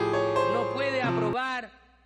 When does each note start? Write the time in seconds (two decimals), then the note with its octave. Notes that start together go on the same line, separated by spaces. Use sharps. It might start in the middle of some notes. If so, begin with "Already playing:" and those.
Already playing: A2 F3 G4 G#4
0.13 C#5
0.36 C5
1.04 C3 F3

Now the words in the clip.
no puede aprobar